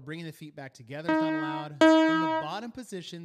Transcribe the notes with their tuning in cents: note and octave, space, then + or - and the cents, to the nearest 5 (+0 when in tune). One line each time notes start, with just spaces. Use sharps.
D#4 +20
D#4 +40